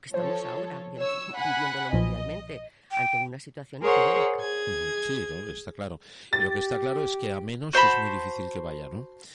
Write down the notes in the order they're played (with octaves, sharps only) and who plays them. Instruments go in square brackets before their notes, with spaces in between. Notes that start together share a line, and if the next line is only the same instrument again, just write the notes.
[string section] F3 A4 C#5 [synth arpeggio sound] C5
[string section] C#5 E6
F#5 G#5 B5
[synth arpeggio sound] B1 A#2 F3 [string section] D#5
[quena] G5
[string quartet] G#4 A#4 C5 C#5 F#5
G#4 G#6
[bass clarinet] G4 [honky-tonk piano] A6
[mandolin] F#4 C5 A5 B5